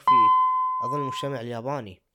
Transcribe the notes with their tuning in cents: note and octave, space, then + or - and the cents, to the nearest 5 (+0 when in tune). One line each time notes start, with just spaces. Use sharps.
C6 -40